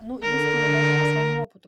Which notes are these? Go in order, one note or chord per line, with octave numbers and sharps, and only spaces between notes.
D3 A#4